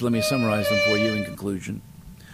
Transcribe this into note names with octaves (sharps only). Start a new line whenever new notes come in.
D#5
D5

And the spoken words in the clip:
Let me summarize them for you in conclusion.